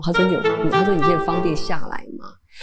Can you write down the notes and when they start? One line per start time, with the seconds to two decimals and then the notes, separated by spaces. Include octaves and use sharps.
0.13 G2 D3 F3 A#4
0.43 A2 E3 A4
0.72 G2 E3 G4
1.01 A2 E3 G4
1.30 A2 F3 G4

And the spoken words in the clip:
他说：“你有你，他说你现在方便下来吗？”